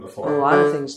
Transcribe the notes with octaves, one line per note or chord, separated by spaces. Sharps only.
D3
D3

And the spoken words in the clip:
before?" a lot of things